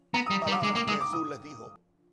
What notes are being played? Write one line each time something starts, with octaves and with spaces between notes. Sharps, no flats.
B3 A#5
G3 D#6
G3
D6
G#3 D6
A#3 D6
G#3 D#6
D6
D#6